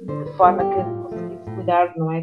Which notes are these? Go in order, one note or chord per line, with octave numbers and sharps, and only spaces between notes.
D3 C5
B4
G3 B3 A4
G4
A2 F4
F3 A3
A2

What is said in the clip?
de forma que conseguisse cuidar, não é?